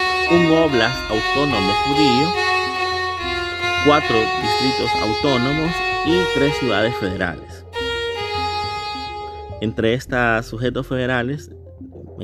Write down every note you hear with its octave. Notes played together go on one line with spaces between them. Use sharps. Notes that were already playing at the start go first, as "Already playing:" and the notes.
Already playing: F#4
D#4
F4
F#4
G#4
G#4
F#4
F#4
F4
F4
F#4
G#4
G#4
F4
F#4
A#4
G#4
A#4
G#4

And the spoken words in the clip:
un oblast autónomo judío, cuatro distritos autónomos y tres ciudades federales. Entre estos sujetos federales,